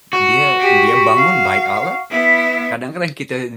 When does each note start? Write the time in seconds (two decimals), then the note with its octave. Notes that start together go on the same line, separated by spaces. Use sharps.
0.13 F#4
0.60 G4
1.17 F5
2.11 B3 E4